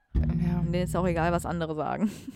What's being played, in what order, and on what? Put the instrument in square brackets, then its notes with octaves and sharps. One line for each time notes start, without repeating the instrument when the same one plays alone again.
[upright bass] A#1 D#2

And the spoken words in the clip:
Ja. Und denen ist auch egal, was andere sagen.